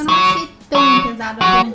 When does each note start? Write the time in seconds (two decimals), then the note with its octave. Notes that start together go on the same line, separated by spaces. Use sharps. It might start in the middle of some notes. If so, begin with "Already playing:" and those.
0.08 F#3
0.75 F#3
1.41 F#3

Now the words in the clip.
eu não achei tão pesado a ponto.